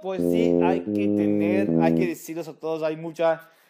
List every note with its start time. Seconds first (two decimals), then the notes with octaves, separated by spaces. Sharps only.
0.19 F2
0.87 G#2
1.68 E2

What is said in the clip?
Pues sí, hay que tener, hay que decirles a todos, hay, mucha,